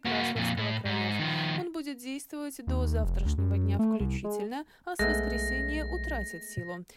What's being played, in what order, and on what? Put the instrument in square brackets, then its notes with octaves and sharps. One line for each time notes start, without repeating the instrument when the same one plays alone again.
[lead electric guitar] A#3 F#4
F2 A#2
A2
G#2
D#3 F3
[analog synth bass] D#2
F1
D2
F#2
A3
C2
G#3
[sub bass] B1 [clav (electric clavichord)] G#3 A3 B3 [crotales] A#6